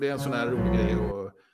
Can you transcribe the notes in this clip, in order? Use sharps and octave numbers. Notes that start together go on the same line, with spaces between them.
C#3
B1 F3 F#3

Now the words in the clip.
det är en sån här rolig grej. Och,